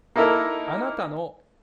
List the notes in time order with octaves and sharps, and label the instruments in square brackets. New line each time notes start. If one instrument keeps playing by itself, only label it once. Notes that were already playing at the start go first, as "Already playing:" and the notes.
[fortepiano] A#3 D#4 E4 A4 A#4